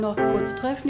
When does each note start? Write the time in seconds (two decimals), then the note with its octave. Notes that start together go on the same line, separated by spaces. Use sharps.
0.17 C3 A3 C4 G4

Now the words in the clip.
noch kurz treffen.